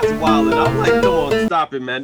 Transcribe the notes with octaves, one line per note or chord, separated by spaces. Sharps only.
A3
E4
A#4
C3
A#3
B4
A3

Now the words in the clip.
That's wild. And I'm like, come on, stop it, man.